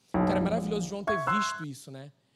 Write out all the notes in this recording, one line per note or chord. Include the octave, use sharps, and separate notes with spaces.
F#1 B1
A#1
E5 C#6 G#6
C6 E6 F#6